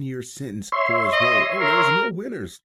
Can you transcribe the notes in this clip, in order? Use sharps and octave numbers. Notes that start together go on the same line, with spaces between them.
C#5 E5 C6
D#5
A#4